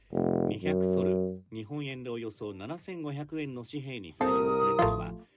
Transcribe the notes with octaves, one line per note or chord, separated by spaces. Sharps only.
F1
F#2
C2 C4 A4 A#4 D#6
A1 F3 A3 F4